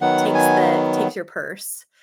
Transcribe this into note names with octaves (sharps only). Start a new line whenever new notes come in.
D#3 F#3 B3 F#5
G#5